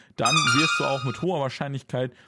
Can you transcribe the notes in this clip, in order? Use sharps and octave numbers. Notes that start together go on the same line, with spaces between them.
D#6
D6
F6
D#6